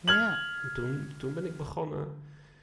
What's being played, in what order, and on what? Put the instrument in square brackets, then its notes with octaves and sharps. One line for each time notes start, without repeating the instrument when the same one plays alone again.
[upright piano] F6 G#6 F#7